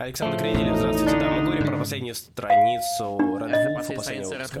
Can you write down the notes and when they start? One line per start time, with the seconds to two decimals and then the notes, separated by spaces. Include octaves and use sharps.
0.22 A2 F3 A3
0.54 A1 E2 B2 D#4
1.07 D3 D4
1.60 G#2 C#3
2.50 F5
3.19 D4
3.53 D#5